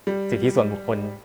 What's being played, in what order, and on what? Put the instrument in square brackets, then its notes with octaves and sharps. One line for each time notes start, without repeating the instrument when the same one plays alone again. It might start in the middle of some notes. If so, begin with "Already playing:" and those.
[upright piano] G3